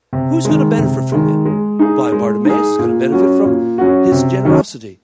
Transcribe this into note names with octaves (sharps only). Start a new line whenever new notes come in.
C3
D#3 G#3
C3
D#3 G#3
G#3
D#4 G#4
G#3
D#4 G#4
A#2
F#3 C#4 F#4
A#2
F#3 C#4 F#4
C3
D#3 F#3 C#4